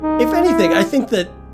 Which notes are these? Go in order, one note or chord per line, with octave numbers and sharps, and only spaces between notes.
D#4
E4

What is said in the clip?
if anything, I think that